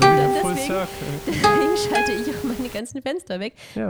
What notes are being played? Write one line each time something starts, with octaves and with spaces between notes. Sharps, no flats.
G4
G#4
G#5